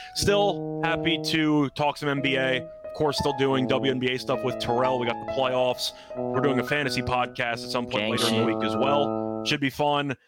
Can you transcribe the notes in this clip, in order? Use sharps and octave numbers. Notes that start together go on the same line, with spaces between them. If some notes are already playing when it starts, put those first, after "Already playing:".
Already playing: F#5
D#3
E5
E3 D#5
D#5
D#5
E5
A5
G#5
A2
A2
D#5
E5
G#5
A5
G#5
E5
D#5
D#5
B2 E5
D#6
E6
F#6
B2 F#6
B2
C#6
A2 D#6
E6
E6
D#6
E6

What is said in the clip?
still happy to talk some NBA. Of course, still doing WNBA stuff with Terrell. We got the playoffs. We're doing a fantasy podcast at some point Gang later shit. in the week as well. Should be fun.